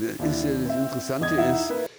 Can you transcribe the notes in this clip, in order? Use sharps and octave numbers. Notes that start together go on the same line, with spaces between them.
D#2 D4 E4
C4 E5
E2 D#5 D#6 G#6
D#4 E4 E5 F#5
A#3 B4